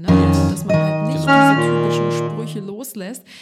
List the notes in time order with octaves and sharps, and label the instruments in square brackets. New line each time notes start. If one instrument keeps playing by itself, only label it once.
[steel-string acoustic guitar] F2 D#3 C#4
D#3 D#5
[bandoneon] C#4 F6
A#2